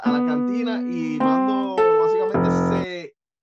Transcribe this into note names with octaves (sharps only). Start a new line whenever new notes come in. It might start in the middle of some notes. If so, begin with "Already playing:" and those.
B3
C4
A4
F1